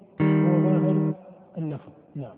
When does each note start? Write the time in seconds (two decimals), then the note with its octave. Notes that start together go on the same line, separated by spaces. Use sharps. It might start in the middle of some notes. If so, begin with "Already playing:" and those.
0.20 D#3 G3